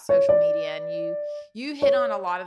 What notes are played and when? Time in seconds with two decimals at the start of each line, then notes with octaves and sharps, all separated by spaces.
0.09 C#5
0.29 D5
1.82 C#5